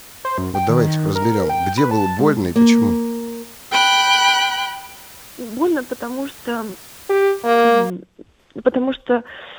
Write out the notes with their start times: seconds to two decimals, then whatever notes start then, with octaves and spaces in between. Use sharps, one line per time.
0.25 C5
0.38 F#2
0.55 G5
0.69 D#3
1.15 A#4
1.49 G5
1.78 B4
1.91 A5
2.19 G#2
2.56 A#3
3.71 G5 B5 F#6
7.09 G4
7.44 A#3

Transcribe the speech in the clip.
Вот давайте разберем, где было больно и почему. Больно, потому что потому что